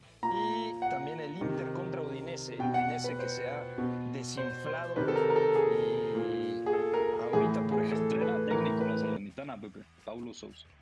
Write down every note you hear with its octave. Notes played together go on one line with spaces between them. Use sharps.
A#2 A#5
F#5
C3 D#3
B2 G5
F#5
B4
C5
B2
C5
C5
C3 D#3 B4
A4
A#4
A#4
A4
G#4
A#2
G#4
A4
A#4
A#4
A2 E3 G#4
G#4
A4
B4
A2 E3 A#4
B4